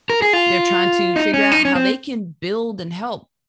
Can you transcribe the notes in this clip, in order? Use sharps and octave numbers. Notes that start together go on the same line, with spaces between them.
A#4
G#4
F4
D#4
C#4
D#4
C#4
C4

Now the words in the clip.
they're trying to figure out how they can build and help.